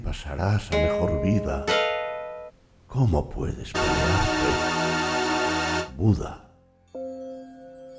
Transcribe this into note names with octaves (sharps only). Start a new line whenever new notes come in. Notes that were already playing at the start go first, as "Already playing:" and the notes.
G#3
A4 B4 D#5 F5
E2 D#4 F#4 A5 F6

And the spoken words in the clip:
pasarás a mejor vida. ¿Cómo puedes pelearte? Buda